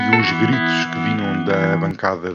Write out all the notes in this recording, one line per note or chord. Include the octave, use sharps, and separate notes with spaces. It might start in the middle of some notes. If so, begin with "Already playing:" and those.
Already playing: B3
A4
E3 F#4
B3 E4
E3
B3
E3